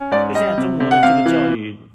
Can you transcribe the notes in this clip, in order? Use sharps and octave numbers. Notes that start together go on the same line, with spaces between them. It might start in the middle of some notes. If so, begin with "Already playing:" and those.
Already playing: C#4
G#2 D5
G3 D#5
C3
C3
F#5
C3 F5
E3